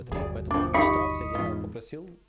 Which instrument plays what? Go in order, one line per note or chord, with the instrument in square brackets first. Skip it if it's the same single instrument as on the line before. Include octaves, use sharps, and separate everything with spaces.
[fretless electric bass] G1 D#2 F#3 [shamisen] G#4 D5
[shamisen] F3 D4
[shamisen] D#4 F4 G4 [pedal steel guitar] D#5 B5 C#6
[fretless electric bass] E2 G#2 [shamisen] F4